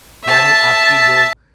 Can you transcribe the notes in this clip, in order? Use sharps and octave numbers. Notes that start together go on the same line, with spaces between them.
E5 A5